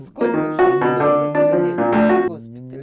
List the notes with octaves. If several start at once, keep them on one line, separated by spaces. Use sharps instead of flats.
A#3
D#3
F#4
B2
D3
D4
F3
A#2
D2
F#4